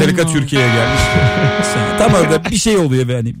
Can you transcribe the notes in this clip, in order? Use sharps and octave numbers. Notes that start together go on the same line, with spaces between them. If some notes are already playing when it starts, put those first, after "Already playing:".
G#3 F#4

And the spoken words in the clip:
Metallica Türkiye'ye gelmişti. Sen, tam arada bir şey oluyor yani.